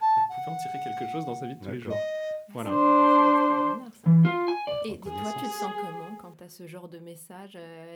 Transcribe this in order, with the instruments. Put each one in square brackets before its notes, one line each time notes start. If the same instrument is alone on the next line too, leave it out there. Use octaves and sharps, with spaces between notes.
[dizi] A5
F#5
D#5
[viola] D4 C5
[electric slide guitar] E3
F4
G#5
D5
[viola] G#4